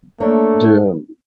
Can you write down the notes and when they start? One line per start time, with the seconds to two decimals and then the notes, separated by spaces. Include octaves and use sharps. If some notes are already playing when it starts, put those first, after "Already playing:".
0.20 A3 A#3 D4 C#5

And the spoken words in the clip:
de,